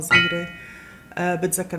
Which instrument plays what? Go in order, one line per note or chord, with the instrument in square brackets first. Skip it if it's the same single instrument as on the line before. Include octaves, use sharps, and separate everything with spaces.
[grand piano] F6 A#6 B6 C#7 D#7 F#7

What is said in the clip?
صغيرة آه، بتذكر